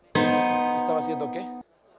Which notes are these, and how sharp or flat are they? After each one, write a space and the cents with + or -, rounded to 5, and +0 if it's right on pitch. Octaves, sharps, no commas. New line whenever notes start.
B3 +0 D#4 +0 C5 +10